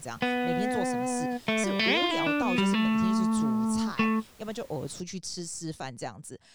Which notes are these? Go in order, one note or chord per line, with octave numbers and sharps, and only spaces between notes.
B3
A3
G3
A3
F4
E4
D4
B3
G3
A3
A3